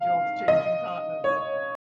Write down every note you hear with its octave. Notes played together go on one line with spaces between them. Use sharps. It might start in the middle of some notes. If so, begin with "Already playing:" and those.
Already playing: F5
D#5
C#5